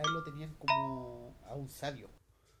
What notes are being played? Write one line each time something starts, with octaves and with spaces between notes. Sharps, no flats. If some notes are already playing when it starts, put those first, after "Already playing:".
D6 F6
E5 A#5 B5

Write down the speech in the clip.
a él lo tenían como a un sabio,